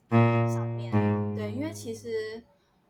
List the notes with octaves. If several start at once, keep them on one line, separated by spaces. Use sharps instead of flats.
A#2
G#2